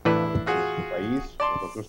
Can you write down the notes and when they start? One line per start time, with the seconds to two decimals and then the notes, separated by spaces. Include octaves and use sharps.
0.05 A2 E3 D4 E4 B4
0.46 F4 F#4 G#4
1.40 D5 A5 C6